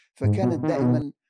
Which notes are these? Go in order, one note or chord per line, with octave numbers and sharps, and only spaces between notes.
G#2
B2
D#3
C#3
B2